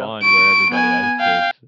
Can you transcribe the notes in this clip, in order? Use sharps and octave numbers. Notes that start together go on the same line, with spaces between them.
C#6 D7
B3 G#5
F5 G5